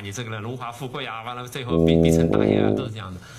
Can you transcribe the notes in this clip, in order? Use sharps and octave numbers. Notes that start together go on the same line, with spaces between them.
E2
G#1